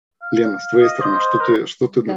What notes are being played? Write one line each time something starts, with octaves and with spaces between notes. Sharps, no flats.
F5
D#5
C5
C5
A#4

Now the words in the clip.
Лена, с твоей стороны, что ты, что ты да.